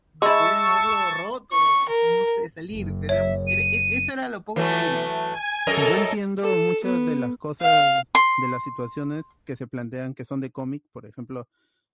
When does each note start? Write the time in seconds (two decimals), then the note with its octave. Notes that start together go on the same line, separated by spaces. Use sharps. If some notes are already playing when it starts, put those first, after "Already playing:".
0.22 G#3 E4 A5 C#6 E6
1.52 C#6
1.89 A#4
2.71 F#1
3.09 C#5 E5
3.47 D#7
4.56 E3 F#3 A3
5.31 G#5
5.67 F#2 A4 A#4 D#5
6.43 A4
6.84 B3
7.62 F5
8.15 C6